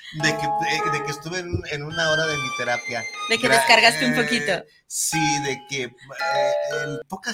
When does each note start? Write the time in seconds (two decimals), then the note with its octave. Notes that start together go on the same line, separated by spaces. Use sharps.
0.20 A3 G#5
0.78 G#4 A4 D#5
1.92 G6
2.26 D6
2.69 C7
3.17 D#6
3.48 A#5
5.13 G#5 G6 C#7 D#7 G7
5.45 F#7
6.19 E5 G#5 F6 A6 B6
6.31 D5 E5
6.71 A#4 F#6